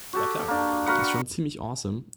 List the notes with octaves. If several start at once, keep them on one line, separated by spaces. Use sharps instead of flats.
F#4 G4 A4
A#3 D4
F#4 A#4 B4 F#5